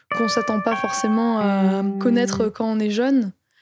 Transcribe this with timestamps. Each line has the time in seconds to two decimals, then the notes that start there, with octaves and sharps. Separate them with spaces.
0.12 D5
0.71 C#5 G5
1.41 G3